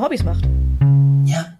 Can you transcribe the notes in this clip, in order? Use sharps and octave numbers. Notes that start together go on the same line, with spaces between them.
F1
C2
C#3